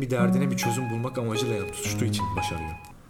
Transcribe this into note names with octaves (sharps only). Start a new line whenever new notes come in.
F#3
G#5
G#4
G#2
B5
G#5